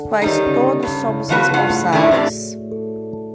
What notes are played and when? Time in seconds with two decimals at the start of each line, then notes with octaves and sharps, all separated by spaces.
0.22 D#3 G3 D#4
0.83 G2
1.29 D#3 F3 B3 F#4 B4
1.54 G2 F4 F#5
1.93 D#3 F3 G#3 A3 D4 E4
2.11 C4 G4 A#4 D5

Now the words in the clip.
quais todos somos responsáveis